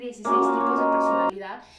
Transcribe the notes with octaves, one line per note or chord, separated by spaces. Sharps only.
A#3 C#4 F#4
F4
C#5
D#5
C5 A#5